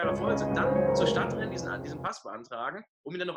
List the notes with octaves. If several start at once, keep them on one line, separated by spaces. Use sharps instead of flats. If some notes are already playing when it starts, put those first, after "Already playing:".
C#2 C#5
C#3 D#5
C#2
C5
F#3 C#5
A#4
F1